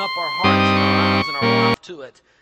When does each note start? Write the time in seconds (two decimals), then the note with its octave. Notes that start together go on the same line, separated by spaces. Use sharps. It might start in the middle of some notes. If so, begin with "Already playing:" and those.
Already playing: C6
0.44 G2 G3 C4 D#4 D#6
0.60 D#6
0.77 C#6
1.41 A#2 G3 A#3 C#4